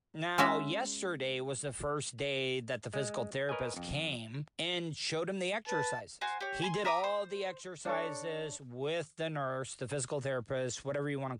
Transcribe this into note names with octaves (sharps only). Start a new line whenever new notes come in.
G#3 C#4 F#4 E5
G#3
A#4 B4 C#5 D#5 G#5
F2
B4 A5
F#4 C5 G#5
G4 C#5
G#5 B5 C6
E5 A#5 D6 D#6
C5
D4 A4 C#5